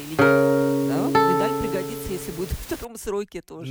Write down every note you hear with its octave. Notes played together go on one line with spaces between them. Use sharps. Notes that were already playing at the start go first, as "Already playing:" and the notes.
C#3 A#4
A4